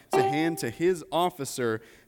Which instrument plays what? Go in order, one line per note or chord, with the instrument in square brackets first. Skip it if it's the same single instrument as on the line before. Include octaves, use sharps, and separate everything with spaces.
[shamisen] G4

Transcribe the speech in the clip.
to hand to his officer